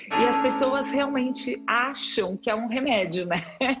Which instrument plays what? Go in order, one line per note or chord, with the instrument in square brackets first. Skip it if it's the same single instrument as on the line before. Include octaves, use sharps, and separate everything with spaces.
[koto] A3 C#4 D4 E4 G#4 A#4